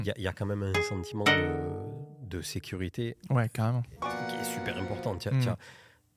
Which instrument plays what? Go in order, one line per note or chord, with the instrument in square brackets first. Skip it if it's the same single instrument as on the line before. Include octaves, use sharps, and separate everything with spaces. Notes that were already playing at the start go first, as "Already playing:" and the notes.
[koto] G#4
D3 A4 A#4 D#5 F#5
[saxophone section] B2 F3 [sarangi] A#3 [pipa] D5 G#5 C#6 [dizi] F#5